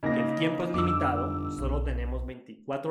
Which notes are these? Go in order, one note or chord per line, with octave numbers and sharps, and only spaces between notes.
C#3 A#3 D#4 A#6
G1 F2 D6 E6
B1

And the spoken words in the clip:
que el tiempo es limitado, solo tenemos 24